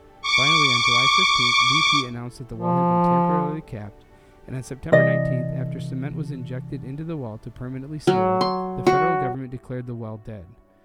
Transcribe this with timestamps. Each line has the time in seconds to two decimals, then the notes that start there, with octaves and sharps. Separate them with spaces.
0.22 C#6 D6
2.56 F3
4.92 C3 E3 D5 D#5
8.07 F#3
8.41 C6
8.87 F#4